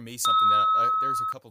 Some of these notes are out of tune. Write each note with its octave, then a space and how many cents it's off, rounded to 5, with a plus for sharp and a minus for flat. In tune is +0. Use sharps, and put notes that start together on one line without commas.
E6 -45